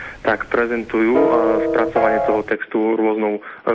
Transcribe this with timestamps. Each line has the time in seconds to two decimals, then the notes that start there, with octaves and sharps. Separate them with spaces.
1.15 E4 A#4 B4 D#5 E5
1.96 C5 C#5 E5 F5 G#5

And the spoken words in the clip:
tak prezentujú a spracovanie toho textu rôznou e,